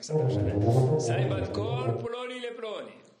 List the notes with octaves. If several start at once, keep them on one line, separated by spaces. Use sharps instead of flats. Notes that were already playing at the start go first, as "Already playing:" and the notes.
D#3
C3
G#2
F2
G#2
A#2
C3
D#3
A#2
C3
G#2
F2
G#2
C3
A#2